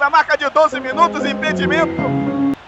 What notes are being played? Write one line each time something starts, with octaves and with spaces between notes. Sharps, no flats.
C4
G#3
C4
F#2
E2
C7
C#3
C#4